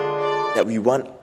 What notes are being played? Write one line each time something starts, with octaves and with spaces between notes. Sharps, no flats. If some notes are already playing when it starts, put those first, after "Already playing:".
Already playing: D3 G#3 D4 F4
D5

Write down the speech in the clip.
that we want